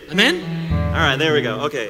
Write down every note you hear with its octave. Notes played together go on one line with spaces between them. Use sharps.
F#3
E3
E2 G#2 D3
C#3
B2